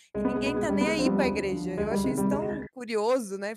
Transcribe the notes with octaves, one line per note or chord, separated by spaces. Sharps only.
C2 G#3
B3
G#3
B2 B3
G#3
D2 G3
B3
G#3
D3 F3 C4
G3 B3
D2
D3 F3
D2 G#3
G3
C3 D#3 G#3
G3
D2 G#3